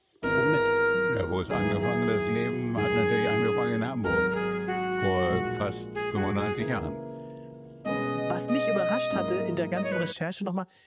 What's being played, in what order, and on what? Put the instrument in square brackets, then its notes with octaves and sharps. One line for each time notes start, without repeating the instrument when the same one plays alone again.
[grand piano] G#1 G#2 E3 B3 E4 [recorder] A#4
[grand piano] D#2 D#3 F#3 B3 E4 [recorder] G#4
[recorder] G#4
[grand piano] F#2 D#3 G#3 C#4 [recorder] G#4
[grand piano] G#1 G#2 F#3 [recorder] A#4
[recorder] A#4
G#4
F#4
[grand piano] A#1 A#2 G#3
[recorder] G#4
F#4
G#4
[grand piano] C#3 E3 A#3 E4
[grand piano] B2 G#3 C#4 G#4 B4 [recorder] D#5
[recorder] D#5
[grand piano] G#2 F#3 A#3 E4
[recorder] D#5
C#5
B4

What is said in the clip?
Womit? Ja, wo es angefangen, das Leben hat natürlich angefangen in Hamburg. Vor fast 95 Jahren. Was mich überrascht hatte in der ganzen Recherche nochmal,